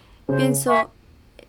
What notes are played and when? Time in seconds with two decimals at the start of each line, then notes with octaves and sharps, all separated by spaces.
0.28 C#3 C5
0.67 E5 G#5 C#6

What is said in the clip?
pienso,